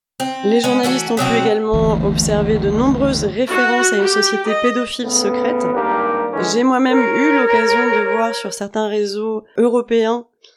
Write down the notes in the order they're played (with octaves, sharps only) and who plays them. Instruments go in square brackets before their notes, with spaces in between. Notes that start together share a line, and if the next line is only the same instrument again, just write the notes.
[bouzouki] C4
G#3 C#4
E3 A3 C#4 F#4
B2 F#3 C4 F#4
[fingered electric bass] F#1 D2 E3
[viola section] F#4
G4
D#5
[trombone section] A2 C#3 B3
G#1 G2 A#3 G4 A#4
D3 E3 G#3 C#4
[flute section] A#4 C#5